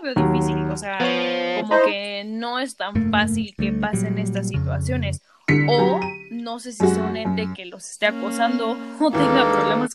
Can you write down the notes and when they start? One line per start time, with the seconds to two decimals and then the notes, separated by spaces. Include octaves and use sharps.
0.16 D#2 F#3
1.00 F3 B3 C#5
1.71 D#4 E4 C5 A#5 B5
2.95 F1 G2 A3 A#3
3.59 D2 G3 A3
3.93 A#2 F#3 G3
4.54 F2 C#3
5.48 C2 D3 B6 C#7
5.78 F#3 G4 A#5
6.02 D#7
6.80 F#2 G#3 F#4
7.25 F#2
8.05 A#3 C#4
9.13 D#2 E3 G#3 A#3 D4 A4 B4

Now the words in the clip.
veo difícil, o sea, como que no es tan fácil que pasen estas situaciones. O no sé si sea un ente que los esté acosando o tenga problemas